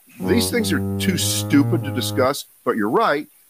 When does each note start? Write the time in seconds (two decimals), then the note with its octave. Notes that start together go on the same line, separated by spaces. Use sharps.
0.21 F#2
0.53 G2
1.19 G#2
1.51 A#2
1.84 G#2